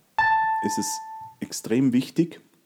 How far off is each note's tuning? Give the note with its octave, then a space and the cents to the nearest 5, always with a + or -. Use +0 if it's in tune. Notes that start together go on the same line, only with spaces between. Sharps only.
A5 +5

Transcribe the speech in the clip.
ist es extrem wichtig,